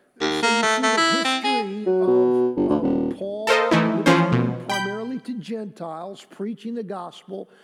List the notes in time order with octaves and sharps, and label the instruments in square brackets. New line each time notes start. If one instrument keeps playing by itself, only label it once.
[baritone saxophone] D#2
A#3
A3
A3
E4
C4
G#4
[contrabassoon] F#3
B2
G1
D2
D#1
[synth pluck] A4 A#4 C5 D#5
E3 A3 D#4 E4
E3 F3 C#4 C5
B2
G5 B5 G6